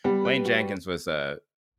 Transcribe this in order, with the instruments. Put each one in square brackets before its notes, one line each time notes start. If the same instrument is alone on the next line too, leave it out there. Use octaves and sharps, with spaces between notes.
[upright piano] G3 [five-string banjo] B3
[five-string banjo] B4
F#4